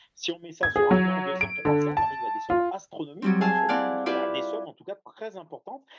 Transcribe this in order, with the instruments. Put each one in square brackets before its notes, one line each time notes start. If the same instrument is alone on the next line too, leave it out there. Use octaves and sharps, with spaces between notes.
[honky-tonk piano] G#6
G#4
F#3
D7
D3
A5
F4
[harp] F#3 G3 C4
G#4 F5 G#5 A5 E6
C4 E4 D5 F5 F#5
E4 F4 G4 B4 D5 E5